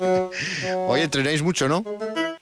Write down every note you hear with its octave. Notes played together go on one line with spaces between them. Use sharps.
F#3
F#3
G#3
A3
E4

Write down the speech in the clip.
Oye, entrenáis mucho, ¿no?